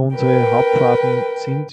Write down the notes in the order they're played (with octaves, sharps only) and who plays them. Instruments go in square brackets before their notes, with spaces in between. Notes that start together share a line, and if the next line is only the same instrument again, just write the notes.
[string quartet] A#4 B4 G5